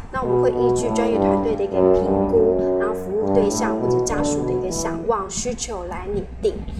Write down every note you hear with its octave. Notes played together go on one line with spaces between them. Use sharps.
B2
B2
A2
G2
F#2
G2
F#2
G2
A2
B2
D3
B2
E3